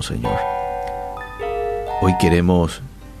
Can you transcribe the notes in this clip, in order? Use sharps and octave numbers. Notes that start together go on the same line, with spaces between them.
B4 C#5 F#5 G5 A5 B5
D#6 A6
G#4 A#4 F5
D#5 F#5 A5 A#5